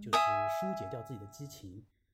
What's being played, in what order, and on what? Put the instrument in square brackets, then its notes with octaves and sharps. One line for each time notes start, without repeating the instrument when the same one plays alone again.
[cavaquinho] E5 G#5 D#6